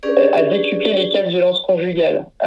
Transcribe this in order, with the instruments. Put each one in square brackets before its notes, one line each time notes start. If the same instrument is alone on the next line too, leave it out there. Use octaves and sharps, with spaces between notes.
[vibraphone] C#4 D4 G4 G#4 B4 D5